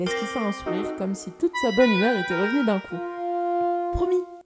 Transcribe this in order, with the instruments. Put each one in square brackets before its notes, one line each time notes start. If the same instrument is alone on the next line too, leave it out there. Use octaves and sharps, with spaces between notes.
[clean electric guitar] C4 [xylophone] A#4 A#6 [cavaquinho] D6
[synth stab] D#4 F#4 A4
[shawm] B5
B4
G5
A#4
[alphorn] F4